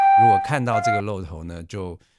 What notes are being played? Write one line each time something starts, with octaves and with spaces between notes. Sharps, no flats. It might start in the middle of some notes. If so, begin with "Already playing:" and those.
Already playing: G5
F5
F5